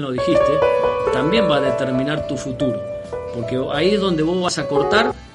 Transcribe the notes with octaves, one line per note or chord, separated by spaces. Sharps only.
C#5
D5
C#5
B4
B4
A4
D5
E5
E5
D5
D5
B4
E5
C#5
C#5
G#4
F#4
A4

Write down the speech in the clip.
lo dijiste, también va a determinar tu futuro. Porque ahí es donde vos vas a cortar